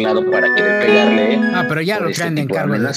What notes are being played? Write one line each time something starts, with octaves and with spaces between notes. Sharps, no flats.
F#4
B3 A6
G#3
A3 G#4
B3
G#6